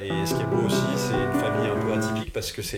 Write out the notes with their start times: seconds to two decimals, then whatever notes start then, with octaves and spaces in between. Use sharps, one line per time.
0.10 E3
0.31 C3
0.52 G3
0.72 C3
0.93 B3
1.13 F#4
1.34 D4
1.54 G#3
1.75 A2
1.95 A2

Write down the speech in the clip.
Et ce qui est beau aussi, c'est une famille un peu atypique parce que c'est